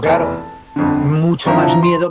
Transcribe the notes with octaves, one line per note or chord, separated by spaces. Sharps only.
F1 E2 E3 A5
G1 F2 D3
G2 D3 F3 C4 E4 A#5
A5
A#5
C6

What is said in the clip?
claro, mucho más miedo